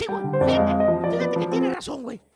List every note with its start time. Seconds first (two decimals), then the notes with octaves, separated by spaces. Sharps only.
0.08 G3 G5
0.24 D3
0.33 C5
0.41 F2 D5
0.49 D#5
0.56 G#3 F5
0.72 G#3
0.80 D#5
0.88 F3
1.04 F3 D5
1.20 B3
1.36 F3
1.52 C4